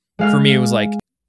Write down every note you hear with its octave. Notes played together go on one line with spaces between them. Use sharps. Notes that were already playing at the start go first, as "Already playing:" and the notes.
G#3 F5 F6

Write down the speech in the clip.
For me it was like